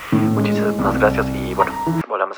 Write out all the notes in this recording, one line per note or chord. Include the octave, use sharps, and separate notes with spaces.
A2
G#3
C2
A#5
E3